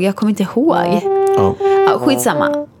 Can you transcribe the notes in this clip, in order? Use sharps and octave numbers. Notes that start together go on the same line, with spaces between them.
F3
G4
G4
B2
D4